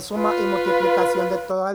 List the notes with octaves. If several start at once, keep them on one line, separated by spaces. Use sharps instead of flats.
F4 B4